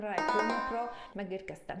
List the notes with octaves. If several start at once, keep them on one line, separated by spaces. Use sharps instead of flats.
D#4
B3
D#4
C4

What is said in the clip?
rá egy hónapra, megérkeztem